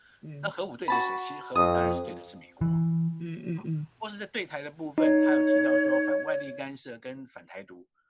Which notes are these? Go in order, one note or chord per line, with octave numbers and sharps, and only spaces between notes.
F#4 A5 B5
F2 D#6
E3
D#4 C#5